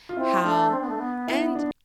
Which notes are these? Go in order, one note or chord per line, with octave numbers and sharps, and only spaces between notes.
F4
C4 E4
A3 D4
C4
B3
A3
B3
E4
D4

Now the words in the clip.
how, and